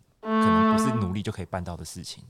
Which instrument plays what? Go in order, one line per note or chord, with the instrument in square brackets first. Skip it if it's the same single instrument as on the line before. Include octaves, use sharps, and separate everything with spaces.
[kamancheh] A3